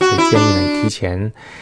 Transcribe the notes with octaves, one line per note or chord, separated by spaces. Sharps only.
F#4
E4
D4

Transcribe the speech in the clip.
所以建议呢，你提前